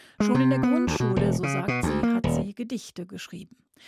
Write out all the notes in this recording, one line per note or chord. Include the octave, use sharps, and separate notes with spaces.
G#3
C3
B3
D2
B2
E1
C#3
B2
D2
A#3
D#1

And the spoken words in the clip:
Schon in der Grundschule, so sagt sie, hat sie Gedichte geschrieben.